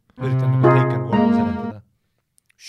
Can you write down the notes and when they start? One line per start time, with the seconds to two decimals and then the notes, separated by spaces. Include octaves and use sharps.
0.18 C3
0.63 D#4 F4 G#4
1.13 G#3 A#3 A#5